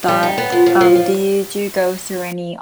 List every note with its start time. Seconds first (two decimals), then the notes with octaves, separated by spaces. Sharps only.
0.08 G3
0.23 D#4
0.38 B3
0.52 F3
0.66 F3
0.81 F3
0.95 F3